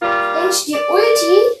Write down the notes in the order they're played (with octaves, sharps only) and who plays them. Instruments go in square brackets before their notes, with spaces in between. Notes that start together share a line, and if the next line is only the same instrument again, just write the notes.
[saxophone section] G3 A#3 F4
D5